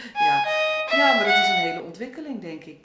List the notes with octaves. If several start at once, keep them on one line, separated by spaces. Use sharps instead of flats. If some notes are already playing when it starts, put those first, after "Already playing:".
G#5
D#5
E5
F#5